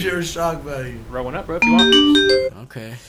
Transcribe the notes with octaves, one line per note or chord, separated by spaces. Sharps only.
A#3
G4
D4
G4
C5